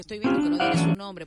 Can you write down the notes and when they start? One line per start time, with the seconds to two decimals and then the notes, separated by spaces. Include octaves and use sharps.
0.24 C4 C#4 F4 G4
0.38 D4
0.60 E4 C5 D5 F5 F#5
0.74 E3 F#3 A3 C#4 D4